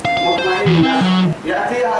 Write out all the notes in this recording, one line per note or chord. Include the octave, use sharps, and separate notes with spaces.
F5
F5
C5
E2
C4
F#3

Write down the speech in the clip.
مطمئنة يأتيها